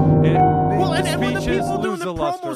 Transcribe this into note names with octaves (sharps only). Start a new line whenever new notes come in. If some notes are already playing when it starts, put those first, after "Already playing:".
Already playing: G1 F2 C3 D#3 G5
F#5
F5